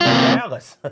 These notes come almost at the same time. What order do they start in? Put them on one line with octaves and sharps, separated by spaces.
F4 C3 A#3 C4